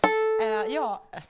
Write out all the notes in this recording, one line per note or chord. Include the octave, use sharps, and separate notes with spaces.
A4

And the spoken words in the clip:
Eh, ja, eh,